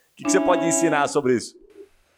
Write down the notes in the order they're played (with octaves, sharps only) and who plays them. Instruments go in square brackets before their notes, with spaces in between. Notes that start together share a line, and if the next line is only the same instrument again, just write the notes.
[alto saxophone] C#4 [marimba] D4 [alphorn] E4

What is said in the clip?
O que, que você pode ensinar sobre isso?